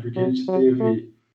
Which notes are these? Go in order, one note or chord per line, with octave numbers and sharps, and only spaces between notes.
F#3
F#3
A3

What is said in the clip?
Porque a gente teve,